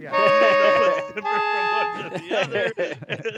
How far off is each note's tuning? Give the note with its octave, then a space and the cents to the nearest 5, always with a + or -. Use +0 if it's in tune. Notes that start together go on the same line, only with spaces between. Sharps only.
D#4 -10 C#5 +0
G#4 +10 A5 +0